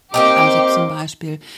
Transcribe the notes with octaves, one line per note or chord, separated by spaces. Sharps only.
A#3 C4 D#4 G4 D6